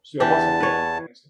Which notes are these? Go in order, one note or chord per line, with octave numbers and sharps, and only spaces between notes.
E2 E3 D4 G4 A5
B4 C#5